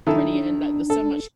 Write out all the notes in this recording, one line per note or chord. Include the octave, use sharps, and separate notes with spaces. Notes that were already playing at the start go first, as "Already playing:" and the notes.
D#3 D4 E4 A4
A4